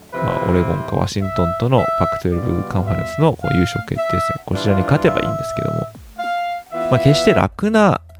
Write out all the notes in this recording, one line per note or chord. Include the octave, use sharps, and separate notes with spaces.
C3 F3 C4 E4 B4
C5
E5
E5
B2 G3 B3 F4 D5
E5
F5
E5
E3 G3 D4 F4
E5
F5
E3 B3 F4 E5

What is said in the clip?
まあ、オレゴンかワシントンとのパク12カンファレンスのこう優勝決定戦、こちらに勝てばいいんですけども、まあ、決して楽な